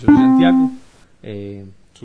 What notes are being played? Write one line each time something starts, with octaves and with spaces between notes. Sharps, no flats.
D4
C4